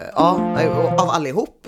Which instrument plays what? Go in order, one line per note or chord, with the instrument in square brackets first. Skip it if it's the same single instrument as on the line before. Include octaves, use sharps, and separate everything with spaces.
[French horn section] F3 [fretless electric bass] D4
[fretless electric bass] A3
B2
B2
E3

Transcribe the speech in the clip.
ja, av allihop